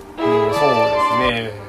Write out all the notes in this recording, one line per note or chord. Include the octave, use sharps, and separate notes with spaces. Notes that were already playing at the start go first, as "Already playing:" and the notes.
E4 G#4
D5 A5
D5 C6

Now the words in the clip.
うんそうですね。